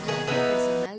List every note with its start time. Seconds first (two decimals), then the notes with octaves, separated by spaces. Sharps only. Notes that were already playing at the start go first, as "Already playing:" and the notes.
Already playing: D#3 F#3 B3
0.08 G#4 B4
0.27 E3 B3 D#4 G#4 B4